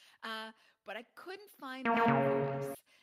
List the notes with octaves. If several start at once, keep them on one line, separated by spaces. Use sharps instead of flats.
A#3
A#3
C#3